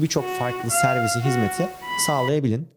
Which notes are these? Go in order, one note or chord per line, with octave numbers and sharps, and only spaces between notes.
F#4
F5
F#4
B5